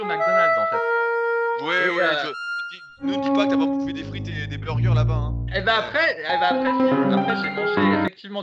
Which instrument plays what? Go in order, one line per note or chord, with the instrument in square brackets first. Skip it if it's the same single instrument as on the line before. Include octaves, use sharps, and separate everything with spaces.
[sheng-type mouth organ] G#4
E5
A#4
E6
F6
[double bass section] C#4
G#1
A#1
[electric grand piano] G#5
C4
B5
C4
C#3
G3
G5
F6
C7
G#4
G2
D#4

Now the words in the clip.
au McDonald's, en fait. Ouais, Et, ouais. euh, Ne dis pas que t'as pas bouffé des frites et des burgers là-bas. Hein. Et ben Ouais. après, eh ben après si, après j'ai mangé effectivement